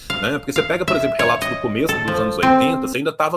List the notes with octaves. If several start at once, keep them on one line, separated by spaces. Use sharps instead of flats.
F5
F5
E5
C#5
D#5
A4
F3
C4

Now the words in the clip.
né, porque você pega, por exemplo, relatos do começo dos anos 80, você ainda estava